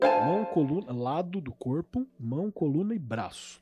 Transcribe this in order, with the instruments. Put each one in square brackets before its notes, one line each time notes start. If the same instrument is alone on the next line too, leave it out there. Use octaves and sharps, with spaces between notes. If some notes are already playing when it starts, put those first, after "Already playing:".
[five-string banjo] C5 F5 G#5 A5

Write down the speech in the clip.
Mão, coluna, lado do corpo, mão, coluna e braço.